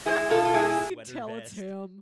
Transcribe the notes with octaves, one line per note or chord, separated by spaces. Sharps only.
G#3 E4 G#4
B2 F4 A4
F4
G#3 E4 G#4